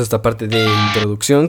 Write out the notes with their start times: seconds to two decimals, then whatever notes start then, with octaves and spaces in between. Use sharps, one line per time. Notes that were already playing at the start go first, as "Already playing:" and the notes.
0.53 F5 F6
0.66 G#3 G5 D6
0.87 G2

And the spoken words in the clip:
esta parte de introducción